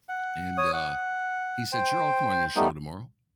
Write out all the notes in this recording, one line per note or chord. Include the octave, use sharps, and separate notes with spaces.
F#5
C#5 D#6
F#5
C5 G5
G3 A3 B3 D#4